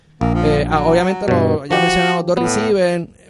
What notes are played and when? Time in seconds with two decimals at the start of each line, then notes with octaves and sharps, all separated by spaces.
0.21 A#1 A#3
0.34 F3
0.65 F#3
1.28 G2 B2
1.71 F3 F#4 G4
2.37 A2 B3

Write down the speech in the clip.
Eh, ah, obviamente, lo, ya mencioné a los dos receivers.